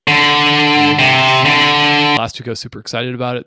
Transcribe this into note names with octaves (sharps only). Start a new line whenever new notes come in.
D3
C3
D3